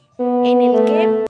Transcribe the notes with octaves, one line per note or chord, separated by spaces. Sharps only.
B3
A3